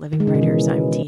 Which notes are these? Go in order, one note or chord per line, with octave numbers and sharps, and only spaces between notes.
D#3
G#3
C#3
B2
E3